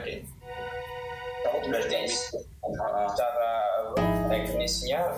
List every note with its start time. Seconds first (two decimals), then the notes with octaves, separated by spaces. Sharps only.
0.39 B4 F#5 A#5
3.97 G#1 F3 D#4 E4 G#4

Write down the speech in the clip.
Kayak takut Berarti Ah, secara teknisnya